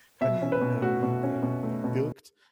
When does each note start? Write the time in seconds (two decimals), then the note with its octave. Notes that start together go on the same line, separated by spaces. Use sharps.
0.21 B2 E5
0.42 C#4
0.52 B4
0.61 B2
0.82 A3 F#4
1.03 B2
1.23 C#4
1.43 B2
1.63 A3
1.84 B2